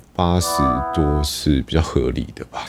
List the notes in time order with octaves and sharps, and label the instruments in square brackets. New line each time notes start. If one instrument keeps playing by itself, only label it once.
[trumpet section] B3 E4 B4 D5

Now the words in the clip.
八十多是比较合理的吧。